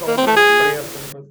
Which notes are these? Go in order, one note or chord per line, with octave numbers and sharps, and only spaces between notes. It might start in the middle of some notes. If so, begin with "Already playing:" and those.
A#3
C4
A3
G#4